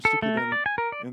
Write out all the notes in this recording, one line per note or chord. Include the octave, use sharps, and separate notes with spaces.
A4
A3
A#4
D5
G#5
A#4
D5